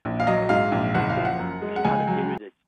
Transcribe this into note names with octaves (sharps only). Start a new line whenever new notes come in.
A#1
F5
F#3 D#5
G#2 F5
A#1
F#1 F#5
F5
F3
F#5
F#2
G#3
F#5
C#2 G#5
F#3